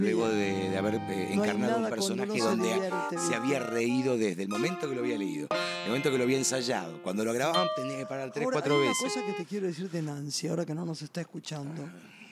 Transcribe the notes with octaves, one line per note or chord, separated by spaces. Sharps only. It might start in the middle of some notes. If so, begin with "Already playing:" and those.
E2 G#2 D#4 G5
A#3 C#4 C#5 C#6
A3 G4
D4 G4 A#4
C4 G#5 D#6
D#5 F5
C#4
F4 D#6
D4
F3 F4 D#5
D#5 D6 G7
C6
G#4